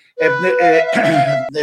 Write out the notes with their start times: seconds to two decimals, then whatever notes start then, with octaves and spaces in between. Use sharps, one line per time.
0.18 B4
0.60 F5
0.72 E5
0.87 E5
1.01 E5
1.13 F5
1.26 E5